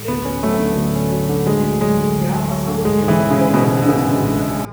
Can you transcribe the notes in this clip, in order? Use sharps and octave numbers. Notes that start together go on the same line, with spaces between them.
D2 B3
C#4
F#3 A3
D3
D2
C#4
F#3
D3
D2 G#3
A3
F#3 G#3
D3
D2
A3
F#3
D3
G#2 G#3
G#2
E3
B3
C#3
G#3
G#2 B2
G#2
D3
C#3 B3
G#3
A1